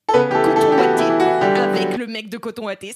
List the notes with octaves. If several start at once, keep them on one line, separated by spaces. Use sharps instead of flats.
A4
C#3 B3 B4
E3 A3 G4 A4
E3
A3 A4
E3
G4
B3 F#4
E3
E4
E3
F#4
E3
D3 G3 G4
B3
F#3